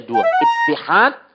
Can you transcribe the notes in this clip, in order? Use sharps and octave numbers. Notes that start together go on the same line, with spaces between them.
G5
E5
F#5
A#5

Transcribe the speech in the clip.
dua. Ittihad